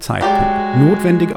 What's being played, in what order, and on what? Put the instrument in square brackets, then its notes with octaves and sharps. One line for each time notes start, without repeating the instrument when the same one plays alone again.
[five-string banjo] F#3 G4 D5 [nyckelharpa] G#3 F#4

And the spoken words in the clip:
Zeitpunkt notwendig